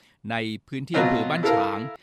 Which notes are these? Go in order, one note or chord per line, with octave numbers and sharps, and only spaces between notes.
B2 F#3 C4 F4
E4 A4 A#4 F5